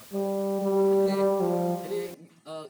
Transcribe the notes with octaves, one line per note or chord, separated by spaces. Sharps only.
G3
G3
G3
F3